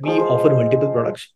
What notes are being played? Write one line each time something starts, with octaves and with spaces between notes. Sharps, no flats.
F3 G#3 E6
C5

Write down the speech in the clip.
we offer multiple products,